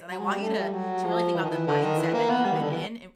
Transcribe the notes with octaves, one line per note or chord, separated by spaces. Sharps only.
F#3
G#3
G3
A3
G3
F#3
F3
E3
D#3
E3
D3
D#3
E3
A#3
B3
G3
D#3
D3
E3